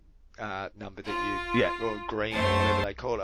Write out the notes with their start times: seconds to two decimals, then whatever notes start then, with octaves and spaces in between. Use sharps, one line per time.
1.04 F4
2.31 F#2 A3 C5 C#5 A5